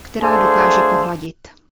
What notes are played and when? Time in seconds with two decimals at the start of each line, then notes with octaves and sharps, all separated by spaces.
0.22 A3 D4 F4 G#4 A4 C5